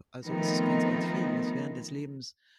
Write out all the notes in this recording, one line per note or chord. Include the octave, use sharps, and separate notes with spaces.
D#3 F3 A3 B3 C4 D#4